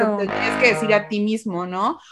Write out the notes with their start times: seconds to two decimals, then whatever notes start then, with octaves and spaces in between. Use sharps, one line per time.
0.25 G#1
0.69 D#3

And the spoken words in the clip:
tendrías que decir a ti mismo, ¿no?